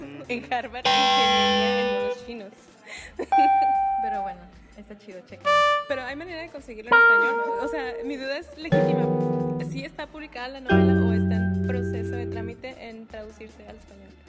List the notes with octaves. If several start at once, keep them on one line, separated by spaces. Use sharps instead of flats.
B4 G5
G5
D5
A#4
D#3 F3 F#3 B3 G#4 A#4 C#5 G5
F#2 F#3 E4 G4 G6